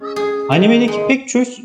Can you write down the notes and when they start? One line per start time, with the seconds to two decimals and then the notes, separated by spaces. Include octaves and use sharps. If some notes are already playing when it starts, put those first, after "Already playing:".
Already playing: G#3 C#4
0.16 G#4
0.52 D#3
0.88 G#3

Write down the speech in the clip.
animedeki pek çok